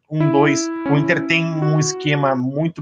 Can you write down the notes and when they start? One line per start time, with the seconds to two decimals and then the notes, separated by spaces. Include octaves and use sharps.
0.20 E4
0.86 C#4
0.91 E4
1.62 F#4